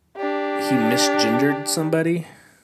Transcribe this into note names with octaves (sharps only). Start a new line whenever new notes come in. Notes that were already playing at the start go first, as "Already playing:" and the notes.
D4 G4